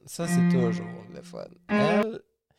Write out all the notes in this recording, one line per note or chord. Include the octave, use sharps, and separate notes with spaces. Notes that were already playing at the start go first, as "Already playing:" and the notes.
F3
G#3